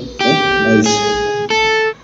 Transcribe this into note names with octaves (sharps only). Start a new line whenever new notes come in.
G4
G#4
A4